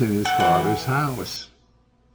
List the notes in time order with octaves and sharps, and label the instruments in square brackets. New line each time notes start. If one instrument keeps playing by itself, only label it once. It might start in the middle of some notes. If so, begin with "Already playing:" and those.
[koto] A4 [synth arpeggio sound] F#5
[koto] E3 [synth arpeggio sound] F#5